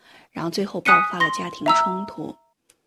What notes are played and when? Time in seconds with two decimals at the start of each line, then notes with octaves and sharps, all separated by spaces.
0.85 G#5 D#6 F#6 B6 C#7 D#7
1.20 C6 A#6
1.66 E5 A#5 E6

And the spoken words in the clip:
然后最后爆发了家庭冲突。